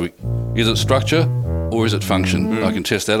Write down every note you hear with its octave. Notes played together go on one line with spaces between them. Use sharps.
A#1
G#1
B2
E2
G#2
F#2
A3